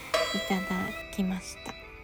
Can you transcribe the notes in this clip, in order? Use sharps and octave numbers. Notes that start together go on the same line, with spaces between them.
E5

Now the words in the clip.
いただきました。